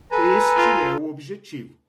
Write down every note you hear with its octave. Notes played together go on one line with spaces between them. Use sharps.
A4 B4 G#5 A#5
F4